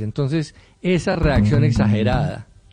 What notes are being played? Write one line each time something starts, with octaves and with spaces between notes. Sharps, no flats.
F3
G#2
A#2
G#2
D3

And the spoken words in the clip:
Entonces, esa reacción exagerada